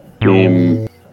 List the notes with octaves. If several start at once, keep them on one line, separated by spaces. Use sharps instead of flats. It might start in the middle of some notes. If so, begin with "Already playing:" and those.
A2